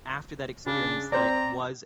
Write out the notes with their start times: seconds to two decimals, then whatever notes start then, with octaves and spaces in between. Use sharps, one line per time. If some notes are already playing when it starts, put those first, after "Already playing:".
0.66 C#3 D4
1.12 C4 C5 D5 A#5